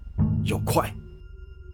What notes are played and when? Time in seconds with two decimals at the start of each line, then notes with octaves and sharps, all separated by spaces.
0.18 D#1 D#2 G#2 A3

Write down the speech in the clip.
要快！”